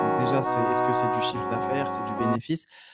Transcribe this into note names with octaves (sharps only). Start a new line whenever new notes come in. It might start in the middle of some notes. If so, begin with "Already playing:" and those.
Already playing: D#3 F#3 C#4 F#4
B2 B3 D#4 F#4
G#2 F#3 C#4 F#4
B2 G#3 B3 F#4